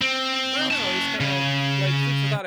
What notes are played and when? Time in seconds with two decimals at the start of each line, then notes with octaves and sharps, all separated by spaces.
0.01 C4
0.71 C#4 A5
1.20 C#3